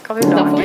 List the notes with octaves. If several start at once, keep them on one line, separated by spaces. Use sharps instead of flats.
D3 F#3 A3 C#4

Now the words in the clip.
skal vi lage får